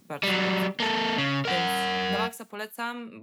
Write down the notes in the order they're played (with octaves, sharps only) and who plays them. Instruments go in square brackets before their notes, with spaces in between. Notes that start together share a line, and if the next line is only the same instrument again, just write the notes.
[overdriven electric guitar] F#3 G3
A#3 A4
C#3
A#4 F#5